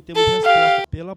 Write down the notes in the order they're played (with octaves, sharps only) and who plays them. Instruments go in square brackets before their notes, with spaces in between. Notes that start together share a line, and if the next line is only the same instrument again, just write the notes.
[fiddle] A4
[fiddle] G4 [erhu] F5